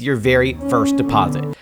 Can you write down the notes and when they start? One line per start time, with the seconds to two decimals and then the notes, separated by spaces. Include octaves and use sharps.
0.23 D#2
0.58 C#4
1.03 D3 B3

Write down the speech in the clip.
your very first deposit.